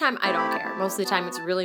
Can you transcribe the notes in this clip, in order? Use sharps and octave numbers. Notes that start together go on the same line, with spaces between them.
A3 C4 E4 G4 A5
B5
A5
A3 C4 E4 G4
B3 F#4 A5
A5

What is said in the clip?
time, I don't care. Most of the time, it's really